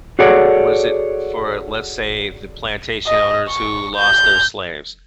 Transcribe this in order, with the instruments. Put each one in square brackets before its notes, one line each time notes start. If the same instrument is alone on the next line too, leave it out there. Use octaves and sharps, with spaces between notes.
[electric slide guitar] F#4 G#4 A4 C#5 D5 F#5
[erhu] D#5
C#6
G6